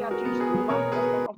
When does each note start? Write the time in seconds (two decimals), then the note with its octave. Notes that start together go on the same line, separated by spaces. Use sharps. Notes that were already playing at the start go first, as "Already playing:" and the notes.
Already playing: G#3 G#4 B4
0.11 F#4 A#4
0.25 B3
0.40 G#4 B4
0.69 B2 A#4 C#5
0.92 G#4 B4